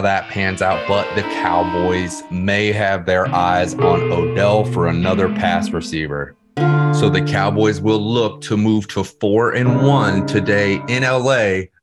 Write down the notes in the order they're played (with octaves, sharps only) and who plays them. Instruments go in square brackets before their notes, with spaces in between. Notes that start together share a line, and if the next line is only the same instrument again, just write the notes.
[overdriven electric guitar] A2
[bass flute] A#3 [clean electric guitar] C5 [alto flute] D5 [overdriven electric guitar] D#5 F#5
[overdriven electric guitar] D#4 G4 [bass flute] A4 [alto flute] A#4
[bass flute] D4 [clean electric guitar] E4 [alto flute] A#5
[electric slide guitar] C3 D#3
[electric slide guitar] B2 F4 [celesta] G#4 A4
[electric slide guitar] G#3 A3 B3
[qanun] D3 F4
[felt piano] G2 C#3 D#4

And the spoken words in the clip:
that pans out. But the Cowboys may have their eyes on Odell for another pass receiver. So the Cowboys will look to move to four and one today in LA